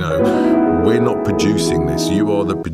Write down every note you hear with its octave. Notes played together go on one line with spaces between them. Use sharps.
C#5
A2 F#3 B3 B4
D#4
E4
F#4
G#4
A4
A4
E3 B3 G#4
E4
F#4
E4
D#4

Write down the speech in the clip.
know, we're not producing this. You are the